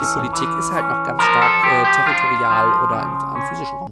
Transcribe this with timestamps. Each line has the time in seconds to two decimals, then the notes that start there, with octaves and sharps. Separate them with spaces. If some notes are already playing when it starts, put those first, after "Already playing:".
Already playing: E3 C#4 A4
0.33 E3
0.77 C#4
1.19 F3 A#4
1.42 A4
1.63 F3 G4
1.84 G4
2.06 D4 F4
2.50 F3
2.92 C#3
3.35 C#4